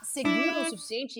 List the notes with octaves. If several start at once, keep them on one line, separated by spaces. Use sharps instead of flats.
D4 E4 D6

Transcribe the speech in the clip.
segura o suficiente,